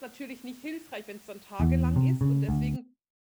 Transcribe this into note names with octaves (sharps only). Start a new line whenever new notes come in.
E2
C3
C#3
D2